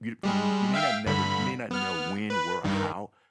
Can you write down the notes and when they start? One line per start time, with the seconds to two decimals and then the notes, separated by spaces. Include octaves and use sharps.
0.23 G3 G#3
0.74 E5 F5 G5
1.07 G2 D3 B5
1.71 B3 F6
2.30 B4
2.64 G2 D#3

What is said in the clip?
you you may not never you may not know when, where, or how,